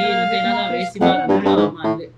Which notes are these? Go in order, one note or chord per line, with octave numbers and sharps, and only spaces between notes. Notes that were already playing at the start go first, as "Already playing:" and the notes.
Already playing: F5
F2 F#5
G2
G2
G#2
A2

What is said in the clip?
Galera não tem como nada a ver esse frescura, bagulho, né, mano?